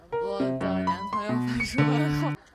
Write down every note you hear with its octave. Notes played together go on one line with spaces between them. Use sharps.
A#4
C3
F#2
B5
C6
B2
C#7
D3